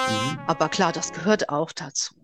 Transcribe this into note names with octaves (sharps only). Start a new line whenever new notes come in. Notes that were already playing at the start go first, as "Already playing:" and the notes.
Already playing: C4
C#4
G#2 F3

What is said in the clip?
Mhm. Aber klar, das gehört auch dazu.